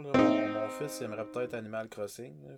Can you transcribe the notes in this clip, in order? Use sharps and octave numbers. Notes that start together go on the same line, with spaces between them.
C4 D#4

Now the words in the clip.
Là. Mon, mon fils il aimerait peut-être Animal Crossing.